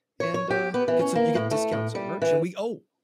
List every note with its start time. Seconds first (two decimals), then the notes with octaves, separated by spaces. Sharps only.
0.20 C#5
0.34 C#5
0.51 G4
0.74 B3
0.88 E3
1.00 C#4
1.15 A#3
1.35 A2
1.51 A3
1.72 A2
1.95 G3
2.22 E3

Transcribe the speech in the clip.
and uh, get some. You get discounts on merch, and we oh